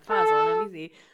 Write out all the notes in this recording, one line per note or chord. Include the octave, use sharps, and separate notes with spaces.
A4